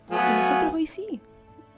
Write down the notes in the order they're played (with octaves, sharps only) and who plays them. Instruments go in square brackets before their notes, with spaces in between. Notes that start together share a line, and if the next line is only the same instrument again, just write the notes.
[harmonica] F#3 A3 B3 [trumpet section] F5 G#5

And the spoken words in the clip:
nosotros hoy sí.